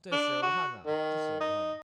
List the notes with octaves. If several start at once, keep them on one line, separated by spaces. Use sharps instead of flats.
D4
F#4
D#3
D#4